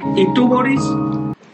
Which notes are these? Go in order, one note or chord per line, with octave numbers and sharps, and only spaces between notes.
D#2 C#3 G#3 C#4 A#5
A#5
C#6
D#2 C#3 G#3 C#4 D#6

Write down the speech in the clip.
¿Y tú, Boris?